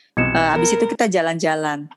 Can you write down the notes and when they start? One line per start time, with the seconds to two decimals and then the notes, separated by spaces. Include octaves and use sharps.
0.17 B1 C3 E3 D#4 D#5 G#6 C#7 E7
0.54 B3 A#4